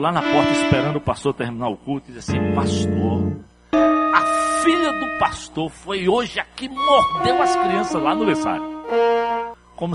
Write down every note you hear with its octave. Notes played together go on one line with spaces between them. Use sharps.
D4 E4
F#2 D3 G#3 A3 D4 F4
D#4 D#5 E5 D#6
C#6
F4 F#4
D#4
A#3 A#4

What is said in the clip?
lá na porta esperando o pastor terminar o culto e disse assim: Pastor, a filha do pastor foi hoje aqui mordeu as crianças lá no berçário. Como